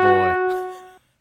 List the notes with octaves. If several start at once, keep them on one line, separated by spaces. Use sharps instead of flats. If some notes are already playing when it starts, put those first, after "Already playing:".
Already playing: F#4